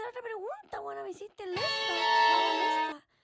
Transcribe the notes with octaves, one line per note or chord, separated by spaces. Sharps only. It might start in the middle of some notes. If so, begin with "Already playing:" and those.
A4 C#5 A5 C#6
E5 A#5
D#4